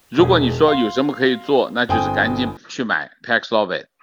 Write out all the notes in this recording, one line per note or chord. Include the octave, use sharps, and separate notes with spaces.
E1 G#4
F5 C6
G1 C4 G5 G#5 D#6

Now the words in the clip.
如果你说有什么可以做，那就是赶紧去买 Paxlovid，